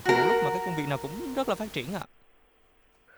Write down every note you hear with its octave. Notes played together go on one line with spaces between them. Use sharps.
F#4 A#4